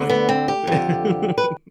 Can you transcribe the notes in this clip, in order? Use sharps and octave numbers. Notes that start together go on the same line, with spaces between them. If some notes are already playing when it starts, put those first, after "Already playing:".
Already playing: D2 D3
B3
C4
G4
F2 D3
B4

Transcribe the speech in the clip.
Porque- pero-